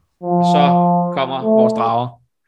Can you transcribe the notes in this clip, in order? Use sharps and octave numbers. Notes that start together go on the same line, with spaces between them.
F3
A3